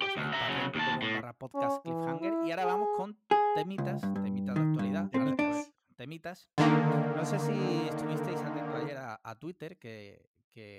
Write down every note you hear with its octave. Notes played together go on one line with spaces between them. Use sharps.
G4
D2
E5 A#5
C#3 F#3
D#2 A5
A2
C#4
E3
E4
G#4
G#4
C#2
G2
G2
D#3
G2
C4
D4
D3 D#3 A#3